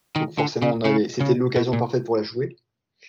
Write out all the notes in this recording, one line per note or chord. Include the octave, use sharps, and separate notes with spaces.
D#3
D3
C#3
C#3
C#3
B2
A#2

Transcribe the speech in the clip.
Donc forcément, on allait- c'était l'occasion parfaite pour la jouer.